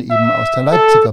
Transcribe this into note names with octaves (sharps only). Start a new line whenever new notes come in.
E5
A4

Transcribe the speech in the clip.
eben aus der Leipziger